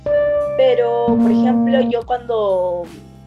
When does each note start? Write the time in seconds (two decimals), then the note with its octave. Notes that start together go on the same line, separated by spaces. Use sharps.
0.06 D5
1.08 A#3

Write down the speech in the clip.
Pero, por ejemplo, yo cuando